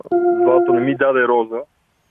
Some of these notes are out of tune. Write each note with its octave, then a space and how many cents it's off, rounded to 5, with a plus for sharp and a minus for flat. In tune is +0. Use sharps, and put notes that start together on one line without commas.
F4 +5